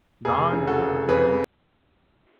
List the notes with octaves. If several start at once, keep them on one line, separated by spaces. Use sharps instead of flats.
F1 G#4
C#3
F#4 A4
F1
F2 G#4 B4